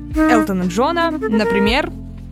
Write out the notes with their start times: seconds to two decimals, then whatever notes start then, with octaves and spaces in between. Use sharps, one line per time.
0.15 D#4
1.00 E4
1.11 D#4
1.21 A4
1.31 A#4
1.43 A#4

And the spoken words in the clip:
Элтона Джона, например,